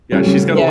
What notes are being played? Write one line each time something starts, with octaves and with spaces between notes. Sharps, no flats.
C#3 F#3 G3 A3 C#4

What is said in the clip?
Yeah, she's got yeah.